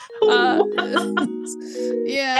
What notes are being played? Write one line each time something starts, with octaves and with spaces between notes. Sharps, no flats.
A#4
G#3 C4 D#4 F#4 A4
G#4
G#3 C4 D#4 F#4 A#4
A#3 D#4 F#4
A#3 D#4 F#4 B4
A#4